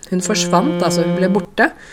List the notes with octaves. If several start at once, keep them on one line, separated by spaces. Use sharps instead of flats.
F3